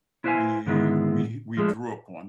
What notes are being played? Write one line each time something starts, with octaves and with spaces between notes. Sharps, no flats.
E4 B4 C5 E5 F5 G#5
G#2 D3 D#3 G#3 B3 E4
F3 G#3 A3 D4